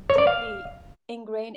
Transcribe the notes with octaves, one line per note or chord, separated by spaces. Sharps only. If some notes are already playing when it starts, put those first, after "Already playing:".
C#5
D5
F5